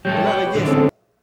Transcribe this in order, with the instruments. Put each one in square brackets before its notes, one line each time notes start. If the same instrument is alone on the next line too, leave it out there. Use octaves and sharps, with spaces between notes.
[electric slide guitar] F#3 G#3 A4 [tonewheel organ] G4 C#5 G5
[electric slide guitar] F#4 B4
D3 E3 G#3
[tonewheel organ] C4 C#4 A4